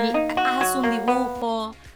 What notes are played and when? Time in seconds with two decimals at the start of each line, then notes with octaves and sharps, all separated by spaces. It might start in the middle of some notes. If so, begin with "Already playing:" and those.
Already playing: A#3
0.14 D#4
0.37 F#4
0.61 F#3
0.83 A#3
1.08 B3